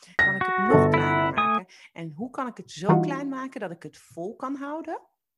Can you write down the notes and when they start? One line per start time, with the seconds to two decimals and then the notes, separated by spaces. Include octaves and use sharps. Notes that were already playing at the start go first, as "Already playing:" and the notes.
0.19 A#6
0.41 F#4
0.70 G1 A4
0.94 E4 F#5
1.37 A3 G#5 D#6
2.88 E3 G3 D#4 F4 F#4